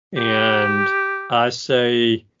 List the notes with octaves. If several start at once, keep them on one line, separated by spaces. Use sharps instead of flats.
G4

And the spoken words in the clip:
And I say